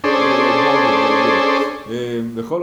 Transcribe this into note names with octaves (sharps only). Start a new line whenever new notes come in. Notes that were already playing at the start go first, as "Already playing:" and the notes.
C#4 D4 G#4 A4 C5